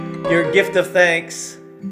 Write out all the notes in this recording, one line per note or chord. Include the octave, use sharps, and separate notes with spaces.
C#5
A#4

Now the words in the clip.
your gift of thanks?